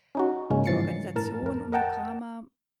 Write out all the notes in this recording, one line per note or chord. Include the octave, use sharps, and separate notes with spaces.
C#4 D#4 F#4
G#2 C#3 G#3 A#3 C#4
G2 E3 F3 A6 C7 C#7
A2 A#4 A5
F2 A#4
A#4 D#5 F#5 G5 A5